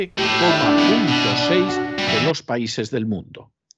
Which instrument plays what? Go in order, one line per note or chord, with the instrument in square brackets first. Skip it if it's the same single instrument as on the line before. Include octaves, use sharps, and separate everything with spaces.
[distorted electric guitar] A2 [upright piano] G4
[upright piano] E4
D4
[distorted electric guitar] B2
B2
[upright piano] D4
F#4
[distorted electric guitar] G3
E3